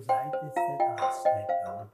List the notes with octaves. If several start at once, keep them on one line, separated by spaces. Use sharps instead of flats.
C5 G5 C6
C5
F4 F5 A#5
F4 D#5 G5
C5 G5 C6
C5 D#5 G5
C5 F5